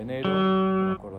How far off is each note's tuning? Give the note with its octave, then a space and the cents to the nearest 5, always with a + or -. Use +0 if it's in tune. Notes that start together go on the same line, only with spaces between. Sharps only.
F#3 +45